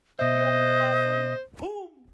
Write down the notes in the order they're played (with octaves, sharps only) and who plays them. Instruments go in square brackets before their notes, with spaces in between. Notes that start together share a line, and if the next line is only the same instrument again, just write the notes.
[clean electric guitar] B2 E5 [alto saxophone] C5 [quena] D#5